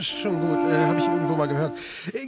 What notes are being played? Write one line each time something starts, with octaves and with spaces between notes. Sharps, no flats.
D4 F4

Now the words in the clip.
schon gut, äh, habe ich irgendwo mal gehört. Äh,